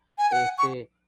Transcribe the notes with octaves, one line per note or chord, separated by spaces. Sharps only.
G#5
G#5
F#5
C#6